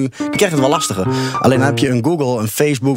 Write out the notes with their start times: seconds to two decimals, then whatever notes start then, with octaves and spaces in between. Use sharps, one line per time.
0.20 D4
0.33 C#7
0.57 D4
0.74 D#6
1.05 C3
1.34 D6
1.55 A#2